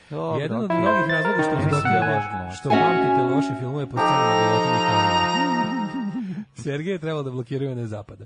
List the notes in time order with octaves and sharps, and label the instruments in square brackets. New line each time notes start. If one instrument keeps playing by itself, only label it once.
[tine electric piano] E4
C5
A6
A#4
D#3
G1
E6
F#5
G#5
[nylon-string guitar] C#4 F#4 E5 F#5 G#5
[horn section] F3 D#4 [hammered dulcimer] G4 A4 [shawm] A#5